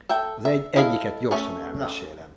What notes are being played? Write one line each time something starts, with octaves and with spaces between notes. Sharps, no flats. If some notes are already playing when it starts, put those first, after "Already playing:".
A4 E5 G5
E5
E4 A4 D#5 F5
A3 C#4 E5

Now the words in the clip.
Az egy, egyiket gyorsan elmesélem. Na.